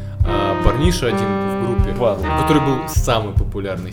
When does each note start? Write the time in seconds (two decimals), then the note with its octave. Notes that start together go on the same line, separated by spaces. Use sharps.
0.24 F3 D#4
1.08 G3
2.24 D#3